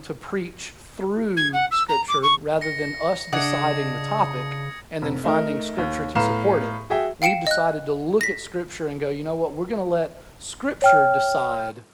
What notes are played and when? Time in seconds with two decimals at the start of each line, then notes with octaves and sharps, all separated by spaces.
1.36 G#6
1.53 F#5
1.71 E6
1.88 A#5
2.08 D6
2.22 C#6
2.61 A#6 C#7
3.33 C#3 D4 D#5 F#5 D#6 G#6 C#7
5.02 F1
5.24 A3 D#4 A#4
5.78 D#2
6.15 A2 B3 F5 A#5 E7
6.90 F#4 G#4 E5 G5
7.22 F5 G5 C#7 D7 E7
7.47 D#5 F#6
8.21 A#6 B6
10.82 C#5 G5 F6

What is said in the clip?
to preach through Scripture rather than us deciding the topic and then finding Scripture to support it. We've decided to look at Scripture and go, you know what, we're going to let Scripture decide